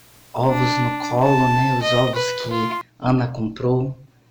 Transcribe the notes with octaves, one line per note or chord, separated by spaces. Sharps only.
D4
A5
D#5
B4
F4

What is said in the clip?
ovos no colo, né? Os ovos que Ana comprou,